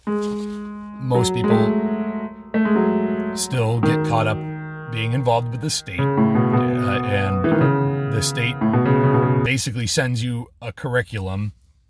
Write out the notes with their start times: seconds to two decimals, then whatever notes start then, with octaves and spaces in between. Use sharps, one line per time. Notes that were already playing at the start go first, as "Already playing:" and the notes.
0.07 G#3
1.15 F#3
1.44 G#3
1.50 A3
2.54 A3
2.65 G#3
2.75 F#3
3.83 D#3
5.99 C#3
6.17 A2
6.35 B2
6.53 B2
7.44 E3
7.52 D#3
7.61 C#3
8.61 A2
8.73 B2
8.85 C#3
9.04 C#3
9.14 B2
9.22 C#3